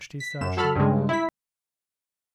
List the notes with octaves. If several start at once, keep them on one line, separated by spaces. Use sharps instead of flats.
B6
F#2 E7
F#3 A4 B5 F6
G2 C#3 G#3
E4 B6